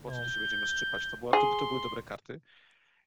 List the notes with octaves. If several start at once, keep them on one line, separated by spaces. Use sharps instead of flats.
G6
G#4 C6